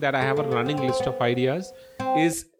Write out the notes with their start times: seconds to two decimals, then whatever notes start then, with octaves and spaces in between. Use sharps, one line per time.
0.22 A3
0.37 A#3
0.51 B3
0.66 C4
0.77 C4
0.89 C4
1.00 B3
2.00 C4